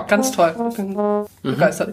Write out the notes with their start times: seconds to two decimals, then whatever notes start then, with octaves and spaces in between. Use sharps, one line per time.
0.16 C4
0.56 A#3
0.96 G#3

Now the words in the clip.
ganz toll. Ich bin mhm. begeistert.